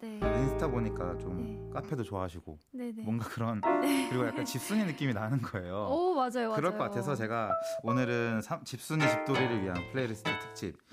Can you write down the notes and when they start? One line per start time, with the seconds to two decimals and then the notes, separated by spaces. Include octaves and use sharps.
0.22 A1 A2 G#3 D#4 G4
3.63 D4 F4 F#4 E5 A#5
7.50 E5
7.88 C#5
9.00 D#4 F4 G4 A4 A#4
9.34 A2 F#3 D5 F#5 G#5
9.75 C5
10.25 E4 A4 E5 F#5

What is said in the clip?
네. 인스타 보니까 좀 네. 카페도 좋아하시고 네네. 뭔가 그런 그리고 약간 집순이 느낌이 나는 거예요. 오, 맞아요, 맞아요. 그럴 것 같아서 제가 오늘은 삼- 집순이 집돌이를 위한 플레이리스트 특집.